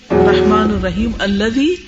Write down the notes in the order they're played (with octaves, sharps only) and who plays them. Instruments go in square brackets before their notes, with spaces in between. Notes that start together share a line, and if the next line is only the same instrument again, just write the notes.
[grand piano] E2 B2 F#3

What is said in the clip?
رحمان الرحیم اللہ